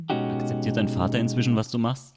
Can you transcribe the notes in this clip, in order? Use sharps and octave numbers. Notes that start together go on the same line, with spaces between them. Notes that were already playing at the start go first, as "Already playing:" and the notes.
B2 G#3 C#4 D#4 F#4 G4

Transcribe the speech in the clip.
Akzeptiert dein Vater inzwischen, was du machst?